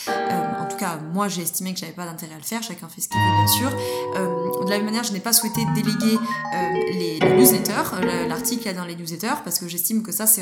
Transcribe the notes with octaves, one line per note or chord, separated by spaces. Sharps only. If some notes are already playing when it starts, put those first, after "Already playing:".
G3 A#3 G4
G#2 A#5
D3 F#4 B4
A#5
D#3
B3
A#3
D5
C6
A#6
G#5
F#4
A4
C#2 F#3 F#4 B4 F#5
A#4